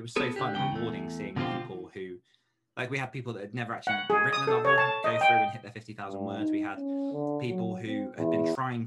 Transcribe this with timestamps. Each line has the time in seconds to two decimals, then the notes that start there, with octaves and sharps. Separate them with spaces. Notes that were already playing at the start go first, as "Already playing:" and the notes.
0.16 B3 G#4 A4 B4
0.36 D3 G4
0.55 E2 C#3 G#3 A#3 G5
0.72 E2 A3
1.36 B2 D3 F3 C4 F4 G4
3.87 F#5
4.10 G#4
4.33 D#6
4.47 A4
4.65 C#5
4.78 A5
5.04 D#5
5.21 G5
6.07 G2
6.39 D#4
6.76 C#4
7.12 D3
7.50 F#3
7.87 C4
8.17 E2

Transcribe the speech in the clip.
was so fun and rewarding seeing people who, like, we had people that had never actually written a novel go through and hit their fifty thousand words. We had people who had been trying